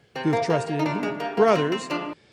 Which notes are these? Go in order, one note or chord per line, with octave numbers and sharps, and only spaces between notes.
C3 C4
A#3
G3 A#3
A#3
D#4
A#2 D4
G#3
G3 A#3
A#3
A#3
A#2 C4
C4
F3 G#3 D4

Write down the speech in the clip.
who have trusted in him. Brothers,